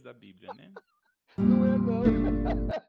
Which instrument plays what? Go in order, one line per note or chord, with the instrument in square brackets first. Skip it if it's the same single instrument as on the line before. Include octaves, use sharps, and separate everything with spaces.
[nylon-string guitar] F2 A#2 G3
[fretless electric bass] G1 A3 D4